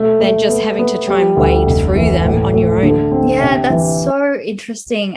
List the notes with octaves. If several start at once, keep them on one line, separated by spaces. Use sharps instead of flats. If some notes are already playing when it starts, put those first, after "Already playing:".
Already playing: B2 A3
A3
B3
B3
G3
D2
F1
E3
A2
A3
D3
C4
C3
E3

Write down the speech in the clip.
than just having to try and wade through them on your own. Yeah, that's so interesting.